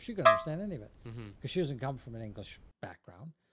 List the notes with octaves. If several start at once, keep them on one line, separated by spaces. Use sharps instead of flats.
E5 C6 D6 D#6 G#6 A#6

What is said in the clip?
She couldn't understand any of it because Mm-hmm. she doesn't come from an English background.